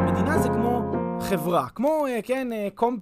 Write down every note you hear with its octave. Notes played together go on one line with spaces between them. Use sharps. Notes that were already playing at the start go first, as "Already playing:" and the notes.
Already playing: F#1 F#2 F3 C4
F2 C#3 G#3
F3 A#3